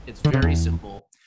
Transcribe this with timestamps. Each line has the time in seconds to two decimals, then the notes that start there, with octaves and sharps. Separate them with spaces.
0.25 D3
0.33 C3
0.42 E2